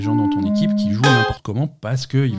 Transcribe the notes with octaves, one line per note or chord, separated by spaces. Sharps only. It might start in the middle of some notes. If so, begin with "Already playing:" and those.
D4
G#3
G#4 C5 G5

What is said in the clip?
gens dans ton équipe qui jouent n'importe comment parce qu'ils Mm.